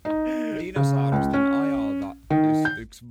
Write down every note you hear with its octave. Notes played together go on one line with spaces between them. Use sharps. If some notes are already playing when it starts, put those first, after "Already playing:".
D#4
C#3
C#2
C#4
D#3
G6